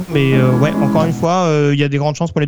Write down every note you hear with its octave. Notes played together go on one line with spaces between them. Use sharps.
E3
G#3 C#4 E4
E3
G#3 C#4 E4
B2